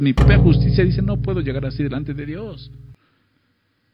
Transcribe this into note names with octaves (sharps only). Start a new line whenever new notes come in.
A#1 C#3